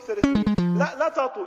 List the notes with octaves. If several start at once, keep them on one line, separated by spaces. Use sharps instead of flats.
C#4
G#3
G#3
F3